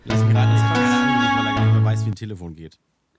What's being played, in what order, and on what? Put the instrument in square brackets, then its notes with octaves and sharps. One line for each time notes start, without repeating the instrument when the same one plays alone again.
[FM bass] A2
[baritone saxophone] C#4
[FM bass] B3
A2